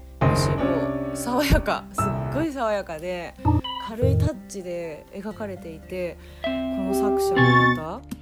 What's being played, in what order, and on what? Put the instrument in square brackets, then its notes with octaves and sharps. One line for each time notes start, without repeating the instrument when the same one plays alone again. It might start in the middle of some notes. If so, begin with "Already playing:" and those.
[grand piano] F#1 D#2 C4 D#5 C6
C3 C#4 D4
D#1 C2 E6
[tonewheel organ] F2 A#2 D4 D#4
B5
F2 A2 D#3
[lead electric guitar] C4 E5
[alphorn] G4
[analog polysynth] B2 C#6 A6 [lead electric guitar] C4 G#5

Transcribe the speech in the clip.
むしろ爽やかすっごい爽やかで軽いタッチで描かれていてこの作者の方